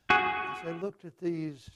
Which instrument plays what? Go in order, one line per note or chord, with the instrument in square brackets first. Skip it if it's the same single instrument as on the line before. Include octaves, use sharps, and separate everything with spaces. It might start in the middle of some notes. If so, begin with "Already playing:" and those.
[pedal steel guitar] F#4 G#4